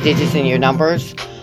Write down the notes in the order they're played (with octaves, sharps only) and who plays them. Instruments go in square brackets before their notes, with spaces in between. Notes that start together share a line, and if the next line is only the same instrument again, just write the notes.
[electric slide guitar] E2 G2 F3